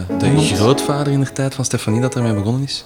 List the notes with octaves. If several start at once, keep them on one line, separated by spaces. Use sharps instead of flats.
A3 C#4
G#3 B3
A3 C#4
F#4
C#4 E4
E4 G#4
G#4 B4
B4 D5